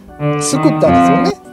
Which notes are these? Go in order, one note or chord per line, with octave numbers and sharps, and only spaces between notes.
D3
D#3
F2 F3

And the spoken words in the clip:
救ったんですよね。